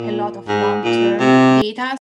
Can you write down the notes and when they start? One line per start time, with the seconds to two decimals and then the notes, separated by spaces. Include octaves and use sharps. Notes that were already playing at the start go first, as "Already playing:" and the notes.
Already playing: A#2
0.48 G#2
0.84 A#2
1.20 C3